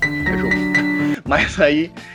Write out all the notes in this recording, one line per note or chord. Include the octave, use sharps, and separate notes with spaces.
D3 B6
F#3 A#6
D4 B6
D4 B6
D3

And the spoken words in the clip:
é jogo. Mas aí